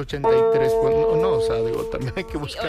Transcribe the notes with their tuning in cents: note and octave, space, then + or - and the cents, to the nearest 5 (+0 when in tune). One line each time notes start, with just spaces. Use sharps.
A3 +45 A#5 -45